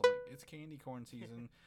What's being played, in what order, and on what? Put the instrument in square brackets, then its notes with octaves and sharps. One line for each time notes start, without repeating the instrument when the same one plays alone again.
[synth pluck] B4